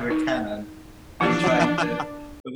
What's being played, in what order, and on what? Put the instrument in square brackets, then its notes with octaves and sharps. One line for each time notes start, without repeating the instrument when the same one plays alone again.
[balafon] D#4
[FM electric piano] E3 F3 [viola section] D4 [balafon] E4 G4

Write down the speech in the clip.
of a cannon and trying to the